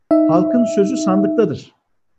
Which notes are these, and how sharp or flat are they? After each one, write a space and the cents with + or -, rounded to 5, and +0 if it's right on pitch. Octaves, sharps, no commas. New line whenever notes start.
D#4 +0 E5 +5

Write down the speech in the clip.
halkın sözü sandıktadır.